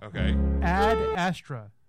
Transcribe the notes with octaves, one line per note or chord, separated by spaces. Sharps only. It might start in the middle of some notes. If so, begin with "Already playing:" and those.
C#2 F3
A4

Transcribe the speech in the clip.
Okay. Ad Astra.